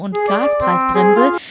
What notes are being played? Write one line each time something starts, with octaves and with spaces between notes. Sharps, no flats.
G#4
D5
C4
G#4
F4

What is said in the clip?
und Gaspreisbremse.